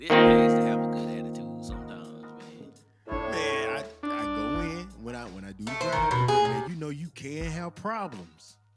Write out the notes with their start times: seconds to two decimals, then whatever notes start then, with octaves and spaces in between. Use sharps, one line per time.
0.10 D#3 A#3 C4 F4
3.07 A2 D4 C#5
4.03 D4
5.67 A3
5.81 C5
5.93 D#3
6.11 B2
6.28 G#4
6.45 C3